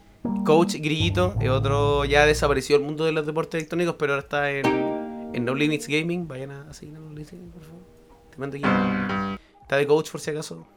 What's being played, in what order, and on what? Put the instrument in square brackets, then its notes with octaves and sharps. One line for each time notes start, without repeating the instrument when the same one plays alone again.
[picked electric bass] G3 G#3 A#3
D1 G2 D4
A1 A2 D3
A#1
[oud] A#3 D#4 G4
[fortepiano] C2 G2 B2 B4 C5
G2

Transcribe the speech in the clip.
Coach Grillito es otro, ya desapareció el mundo de los deportes electrónicos, pero ahora está en, en No Limits Gaming. Vayan a seguir a No Limits por favor. Tremendo equipo. Está de coach por si acaso.